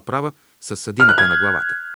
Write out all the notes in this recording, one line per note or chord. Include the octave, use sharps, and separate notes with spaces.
F6
F#6
G#6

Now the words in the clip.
права с съдината на главата.